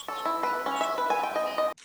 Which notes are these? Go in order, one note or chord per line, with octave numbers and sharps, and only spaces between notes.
A4
E4
B4
C#4
E5
B4
G#5
G5
D#5
D#5